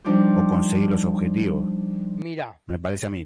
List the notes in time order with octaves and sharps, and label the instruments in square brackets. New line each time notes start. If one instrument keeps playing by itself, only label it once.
[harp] F3 G3 D4 D#4 F4 G4